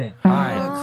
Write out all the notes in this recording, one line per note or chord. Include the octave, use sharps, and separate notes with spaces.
F#3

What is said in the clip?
ね、はい。